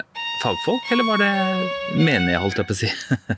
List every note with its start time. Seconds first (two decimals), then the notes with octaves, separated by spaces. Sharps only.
0.15 A#5
0.84 C#6
1.33 C#5
1.98 F#5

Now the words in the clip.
fagfolk, eller var det menige, holdt jeg på å si?